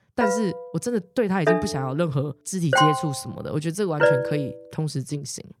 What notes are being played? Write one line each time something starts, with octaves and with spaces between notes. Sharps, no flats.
B4 F5 B5
D4 A4 E5
C5 G5 C6
E4 B4 D5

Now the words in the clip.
但是我真的对他已经不想要任何肢体接触什么的，我觉得这个完全可以同时进行。